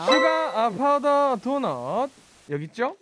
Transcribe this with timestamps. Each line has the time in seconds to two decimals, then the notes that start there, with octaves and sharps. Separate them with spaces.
0.08 C5 C6 E6 B6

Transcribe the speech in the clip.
sugar 아, 파우더 도넛. 여기 있죠?